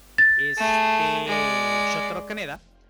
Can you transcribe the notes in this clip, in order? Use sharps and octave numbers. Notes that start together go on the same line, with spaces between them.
A6
A3 G#4
G#3 D5